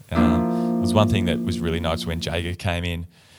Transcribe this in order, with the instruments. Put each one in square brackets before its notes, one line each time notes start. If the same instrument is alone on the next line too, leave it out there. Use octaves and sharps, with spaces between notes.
[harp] F3 A#3 D4 E4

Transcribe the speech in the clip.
Um, was one thing that was really nice when Jaeger came in.